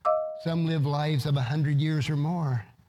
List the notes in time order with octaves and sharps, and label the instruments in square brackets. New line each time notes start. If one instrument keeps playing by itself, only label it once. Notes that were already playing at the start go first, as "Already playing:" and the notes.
[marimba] D#5 F5 D6 E6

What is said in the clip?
Some live lives of 100 years or more.